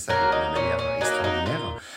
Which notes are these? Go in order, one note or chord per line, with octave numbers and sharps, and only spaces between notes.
F#3 A#3 A#4
D#4
A#2 C#4
C#4
F#3 A#3 D#4
D#4
A#2 F4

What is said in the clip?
ça de, manière extraordinaire.